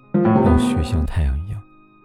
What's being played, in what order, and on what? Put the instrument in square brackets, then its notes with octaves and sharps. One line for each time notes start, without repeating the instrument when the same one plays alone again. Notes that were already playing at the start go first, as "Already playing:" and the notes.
[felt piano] F3
A2
C3
B3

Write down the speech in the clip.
要学像太阳一样，